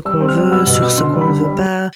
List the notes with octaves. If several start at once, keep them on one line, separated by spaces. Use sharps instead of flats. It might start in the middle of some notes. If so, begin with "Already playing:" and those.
G3 E6
C4
F6
G3
B3 E6
B2
E6
B3
D3 C6
G3
B5
D3
G3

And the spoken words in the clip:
qu'on veut, sur ce qu'on ne veut pas,